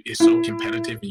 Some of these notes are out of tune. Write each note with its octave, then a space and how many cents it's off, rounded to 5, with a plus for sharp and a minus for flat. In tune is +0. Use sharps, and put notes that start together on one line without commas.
E4 +25